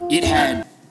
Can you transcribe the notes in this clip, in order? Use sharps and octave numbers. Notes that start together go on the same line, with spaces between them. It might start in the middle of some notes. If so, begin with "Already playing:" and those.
Already playing: F4
E4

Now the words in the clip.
It had,